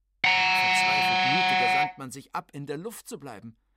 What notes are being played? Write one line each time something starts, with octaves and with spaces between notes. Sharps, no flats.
F#5 A#5